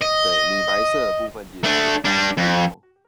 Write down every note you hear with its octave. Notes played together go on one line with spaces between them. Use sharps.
D#5
A3 D4
G3 D4
F2